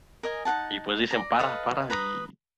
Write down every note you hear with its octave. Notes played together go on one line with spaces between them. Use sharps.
A#4 D#5 G#5
D#4 G#4 F#5 A5
D5 A#5
A4 B4 D#5 F5
B4 A#5 D#6